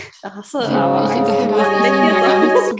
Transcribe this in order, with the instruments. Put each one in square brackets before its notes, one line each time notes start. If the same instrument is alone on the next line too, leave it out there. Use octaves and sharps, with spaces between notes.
[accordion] G#2 C#3
[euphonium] G#4
[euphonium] G3 [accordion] C#5 D#5 G#5
[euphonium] F#4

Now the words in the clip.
da hast du Ich, aber ich, Angst, da habe ich ihm ja gar nichts zu